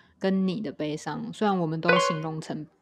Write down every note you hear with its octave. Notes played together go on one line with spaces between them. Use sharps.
B4 C#5 C6